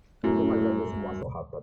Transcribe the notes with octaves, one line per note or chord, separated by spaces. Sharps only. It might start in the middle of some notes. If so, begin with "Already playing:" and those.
F#2 A2